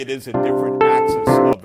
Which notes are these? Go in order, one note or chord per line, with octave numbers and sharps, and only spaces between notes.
C3 G3 D4 F4
A4
C3 E3 G3 D4 F4